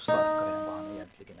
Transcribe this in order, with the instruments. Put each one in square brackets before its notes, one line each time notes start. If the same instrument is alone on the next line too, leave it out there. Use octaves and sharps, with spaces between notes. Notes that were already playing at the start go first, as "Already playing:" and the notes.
[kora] D#4